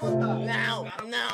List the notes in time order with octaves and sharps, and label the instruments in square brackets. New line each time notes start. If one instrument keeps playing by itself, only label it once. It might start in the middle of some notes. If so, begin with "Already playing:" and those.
[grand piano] C3 A3 F4